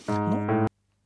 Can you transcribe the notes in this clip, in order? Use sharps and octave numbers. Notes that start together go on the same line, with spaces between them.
G#2
A2